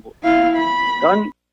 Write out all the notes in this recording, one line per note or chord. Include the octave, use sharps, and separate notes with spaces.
E4 F5
B5